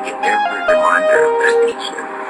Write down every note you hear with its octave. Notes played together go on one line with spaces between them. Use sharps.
G#5
F5
D#5
A#4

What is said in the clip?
get every reminder of that incident